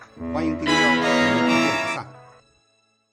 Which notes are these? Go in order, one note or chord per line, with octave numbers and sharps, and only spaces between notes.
E2
B3 E4 G#4 G#5 B5
A#3 C#5 D#5 F5 A#5
E3 C#4 F4 A#5 D6 E6